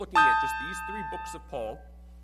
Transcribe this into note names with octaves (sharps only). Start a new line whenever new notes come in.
A5 D#6 G6